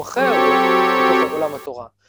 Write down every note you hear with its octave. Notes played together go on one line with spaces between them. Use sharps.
F#3 C4 G4 A4 C#5